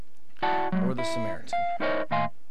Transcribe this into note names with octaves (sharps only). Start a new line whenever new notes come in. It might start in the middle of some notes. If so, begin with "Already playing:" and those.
E4 F#4 D5 F#5 A5
F#3 G#3
E4
F5
D#4 E4 A#4 C5 C#5 D#5
D#2 A2 D#5 F5 G#5 C6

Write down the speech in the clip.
or the Samaritan?